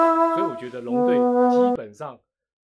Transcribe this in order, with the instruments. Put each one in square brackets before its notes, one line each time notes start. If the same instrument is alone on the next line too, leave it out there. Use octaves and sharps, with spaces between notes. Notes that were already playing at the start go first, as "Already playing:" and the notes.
Already playing: [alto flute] E4
B3